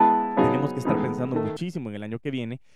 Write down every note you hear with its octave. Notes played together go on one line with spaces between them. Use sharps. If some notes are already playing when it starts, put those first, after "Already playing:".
Already playing: G#3 B3 E4 B4 A5
C#3 F#3 B3 D#4 G#4
A2 E3 G#3 B3 D#4
D#3 A3